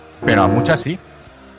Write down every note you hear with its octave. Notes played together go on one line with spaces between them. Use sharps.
G2 A#2
F#3